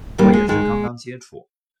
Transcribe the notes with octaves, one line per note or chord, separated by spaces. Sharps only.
G#2 D#3 G3 A#3
G#3
G#2 D#3 G#3